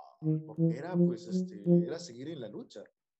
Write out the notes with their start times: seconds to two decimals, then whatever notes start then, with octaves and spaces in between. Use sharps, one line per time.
0.24 D#3
0.59 E3
0.95 F3
1.30 F#3
1.67 F3